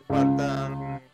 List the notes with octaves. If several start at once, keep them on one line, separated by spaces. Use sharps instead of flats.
C#2